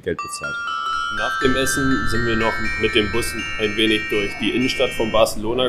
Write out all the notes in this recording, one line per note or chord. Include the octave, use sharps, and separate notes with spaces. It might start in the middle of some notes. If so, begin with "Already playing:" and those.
D6
F6
E6
E6
F6
G6
A6
G6
A6
A#6
A6 C#7
A#6 D7
A6 C#7
C#7 E7
D7 F7
A#6 D7
A#6 D7
C#7 E7
D7 F7
E7 G7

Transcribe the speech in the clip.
Geld bezahlt. Nach dem Essen sind wir noch mit dem Bus ein wenig durch die Innenstadt von Barcelona